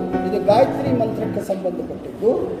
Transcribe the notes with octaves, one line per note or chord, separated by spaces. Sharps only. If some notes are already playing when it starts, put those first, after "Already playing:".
Already playing: F#3 C4 F#4
F#3 C4 F#4
C3 E3 A3 C#4
C3 E3 A3 C#4
A2 F#3 C4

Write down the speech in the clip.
ಇದು ಗಾಯತ್ರಿ ಮಂತ್ರಕ್ಕೆ ಸಂಬಂಧಪಟ್ಟಿದ್ದು.